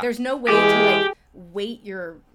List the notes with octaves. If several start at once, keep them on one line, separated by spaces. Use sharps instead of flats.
E3 G#3 G4 G#4